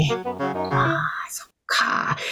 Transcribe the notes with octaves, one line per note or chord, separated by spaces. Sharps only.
F#3 A#3
F#2 B3
C#3 F#3 C#4
F#2 D#4
C#3 F#3
E4